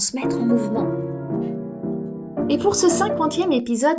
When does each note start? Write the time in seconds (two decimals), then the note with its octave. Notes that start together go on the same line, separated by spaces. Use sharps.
0.22 C#3 F3 C#4 E4 A#4
0.49 C#5
0.76 C#3 F3 C#4 E4 C#5
1.30 E3 G3 A#3
1.83 E3 G3 A#3
2.37 G2 F3 A#3 D4 D5
2.90 G2 F3 A#3 D4 E5
3.09 D5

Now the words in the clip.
se mettre en mouvement. Et pour ce cinquantième épisode,